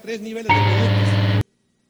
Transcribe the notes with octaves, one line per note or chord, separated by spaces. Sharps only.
G#2 D4 A#5 C#7